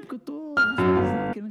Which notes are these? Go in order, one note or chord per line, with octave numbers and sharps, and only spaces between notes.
F6
F#2
G1